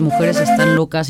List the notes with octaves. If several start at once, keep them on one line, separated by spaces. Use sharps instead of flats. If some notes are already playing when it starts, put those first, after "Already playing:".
Already playing: A3
C4 F5
D5
D5
F5
C5